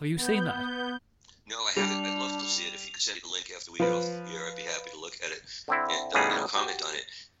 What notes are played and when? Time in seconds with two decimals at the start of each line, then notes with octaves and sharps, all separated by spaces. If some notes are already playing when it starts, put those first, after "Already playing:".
0.16 B3 G6
1.77 G3 D4 F7
3.80 F3 B4 F5
5.68 D3 C4 E4
6.14 A2 C#3 G3 B3 D#4 G#4
6.55 F#4 G4